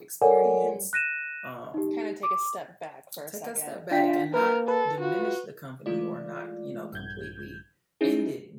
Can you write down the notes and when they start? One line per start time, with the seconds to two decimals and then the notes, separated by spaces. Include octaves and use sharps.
0.21 A4 A#4 C#5 D5 F#5 G#5
0.93 F#6 A#6 D#7 E7
1.74 D#4 G4
2.23 D6
3.91 D4 F4 G5 B6
4.34 A#3 A#4 B4
4.68 A4 B4
5.01 F4 F#4
5.86 E3 G#3 A3 F4 D5
6.92 A#1 G2 G6 G#6
8.01 C#4 D#4 E4 G#4